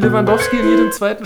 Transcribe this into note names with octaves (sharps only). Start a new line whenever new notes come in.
B2 F#6
A4 B4 C5
G#6 C#7
E4